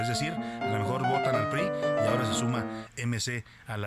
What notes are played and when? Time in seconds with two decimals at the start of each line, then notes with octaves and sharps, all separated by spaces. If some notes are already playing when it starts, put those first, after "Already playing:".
Already playing: F5
0.13 A3
0.37 A#2
0.61 C3 F5
0.85 F#3
1.04 F#5
1.09 C3 F5
1.23 E5
1.34 D3 D#5
1.58 B3 D5
1.82 D3 D5
1.97 E5
2.07 A2 D#5
2.31 A#3
2.55 A2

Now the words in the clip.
Es decir, a lo mejor votan al PRI y ahora se suma MC a la